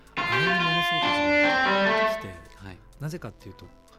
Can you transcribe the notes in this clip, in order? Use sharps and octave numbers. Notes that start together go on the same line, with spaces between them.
F4
G4
F4
F4
D4
C4
G3
A3